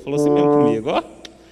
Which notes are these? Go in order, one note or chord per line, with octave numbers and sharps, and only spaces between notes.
D3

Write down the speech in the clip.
Falou assim mesmo comigo, ó.